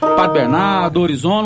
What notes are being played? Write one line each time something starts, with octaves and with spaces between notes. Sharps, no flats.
D#4 A#4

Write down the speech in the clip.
Padre Bernardo, Horizonte.